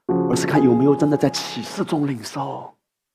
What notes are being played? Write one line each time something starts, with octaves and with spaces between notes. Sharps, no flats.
C#3 F3 F#4
G#4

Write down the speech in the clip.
而是看有没有真的在启示中领受。